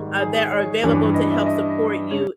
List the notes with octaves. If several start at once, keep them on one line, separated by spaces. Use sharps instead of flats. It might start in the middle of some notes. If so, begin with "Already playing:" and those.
Already playing: G#2 D#3 G3
G#4
G#4
C#5
G2 E3 G3 C#4
D#5
E5
D#5
C#3 C#5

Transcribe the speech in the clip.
uh, that are available to help support you